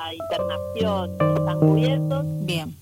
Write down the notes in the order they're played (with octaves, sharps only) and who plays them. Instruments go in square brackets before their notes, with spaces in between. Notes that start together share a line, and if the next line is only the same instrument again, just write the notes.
[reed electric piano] E5
D#5
F#2 C5 D5
F#2
D#3 C5 D5
D#3